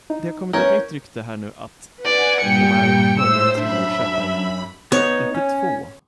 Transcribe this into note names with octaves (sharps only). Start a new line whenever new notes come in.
D#4
B3 C#4 E4 A#4 C#5 G6
B4 D5 F#5 G#5
G2 A#2 G3 G5 C#7
A2 C5 E6
F#2 D4 E5 B5
B3 D#4 C#5
C#4